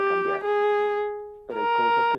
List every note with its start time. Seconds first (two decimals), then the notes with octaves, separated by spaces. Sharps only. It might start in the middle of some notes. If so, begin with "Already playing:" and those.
Already playing: G4
0.45 G#4
1.54 A#4